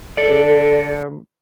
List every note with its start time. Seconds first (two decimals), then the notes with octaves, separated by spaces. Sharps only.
0.17 A4 D5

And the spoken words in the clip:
é,